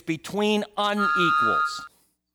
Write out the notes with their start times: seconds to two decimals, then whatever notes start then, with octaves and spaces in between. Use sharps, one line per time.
0.97 D#6 F6 G#6